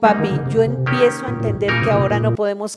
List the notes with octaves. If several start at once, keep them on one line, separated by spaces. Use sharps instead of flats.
G#2 G3 G#3 A#3 D#4
D#3
C#3
C3
C3
D#3 A#3 C#4 G4
A#2
A#2
G#2
A#2 C#3 G3 A#3 D#4 A#4
C3
A#2
A#2